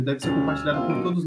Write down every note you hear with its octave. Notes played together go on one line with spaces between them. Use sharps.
D2 G3 A3 C#4 A6 F7
E6 F6 G#6
G3 A#3 C4 D4 E4 F4
B2 F#3 D#4 D7